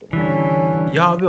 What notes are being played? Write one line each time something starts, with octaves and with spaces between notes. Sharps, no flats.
D3 E3 G3 C#4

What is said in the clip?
durum. Ya abi